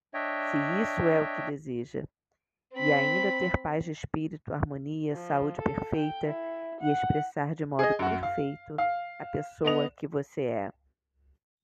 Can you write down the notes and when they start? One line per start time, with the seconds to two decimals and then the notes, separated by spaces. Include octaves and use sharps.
0.14 D4 C#5 D#5 E5 G5
2.74 C4 B5
5.13 F3
5.59 A4
5.96 G5
6.27 E4
6.80 F#5
7.79 G#4 D#5
7.99 F#2 F#4
8.23 F5
8.78 F5
9.64 B3 D#5 F7